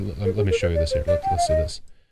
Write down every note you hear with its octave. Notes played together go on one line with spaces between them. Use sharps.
A#4
G#4
A#4
C5
D5
C5
D5
G5
F5
D#5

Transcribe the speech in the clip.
Let, me show you this here. Let, let's do this.